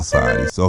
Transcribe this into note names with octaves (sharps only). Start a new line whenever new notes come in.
A#3 D5
C5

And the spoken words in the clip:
society. So